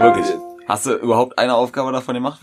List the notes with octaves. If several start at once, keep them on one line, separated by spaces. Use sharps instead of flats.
F4 F5